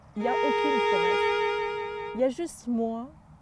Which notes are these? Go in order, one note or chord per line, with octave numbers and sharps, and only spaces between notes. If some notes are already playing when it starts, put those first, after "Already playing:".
G#4 A#4